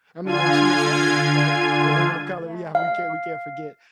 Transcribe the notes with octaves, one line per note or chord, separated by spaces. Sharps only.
D3 F4 G#5 G#6
F5